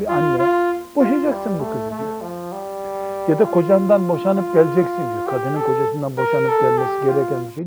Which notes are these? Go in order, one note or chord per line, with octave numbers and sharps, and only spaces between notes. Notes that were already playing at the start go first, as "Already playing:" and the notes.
F4
F4
F4
G3
A3
A3
F3
G3
F4
F4
G4
A4
A#4
A4
G4
F4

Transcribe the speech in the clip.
bir anne. Boşayacaksın bu kızı diyor. Ya da kocandan boşanıp geleceksin diyor. Kadının kocasından boşanıp gelmesi gereken bir şey